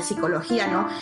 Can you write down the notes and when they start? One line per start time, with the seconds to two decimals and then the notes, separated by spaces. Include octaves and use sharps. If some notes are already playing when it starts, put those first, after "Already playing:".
Already playing: D4
0.17 E4
0.49 F4
0.66 D4
0.71 E4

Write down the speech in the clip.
psicología, ¿no?